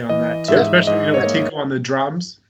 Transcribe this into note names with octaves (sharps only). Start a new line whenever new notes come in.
E3 D#5
G#2 E5
G#2 D#5
C#5
A#3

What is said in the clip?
on that too. Yeah. Especially you know with. Tico on the drums.